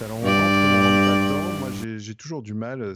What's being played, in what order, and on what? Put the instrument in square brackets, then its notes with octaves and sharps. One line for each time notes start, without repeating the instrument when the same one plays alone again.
[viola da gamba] G2 D5